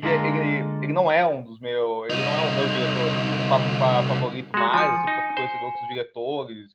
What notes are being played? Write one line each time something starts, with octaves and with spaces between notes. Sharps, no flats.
D3 G#3 A#3 F4 A4 A#5
C2 D#4
G#3 F#4
F3 G#5 C#7
D#4
C5